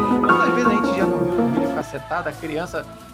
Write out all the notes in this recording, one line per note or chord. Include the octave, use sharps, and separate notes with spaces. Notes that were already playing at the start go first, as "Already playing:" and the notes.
Already playing: B2 G#3 B3 B5 D#6
B3
D#6
F3 C#6 F6
F3
A#3 C#6 F6
C#4
F3
F3
A#3
C#4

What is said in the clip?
quantas vezes a gente já não viu o vídeo cacetado, a criança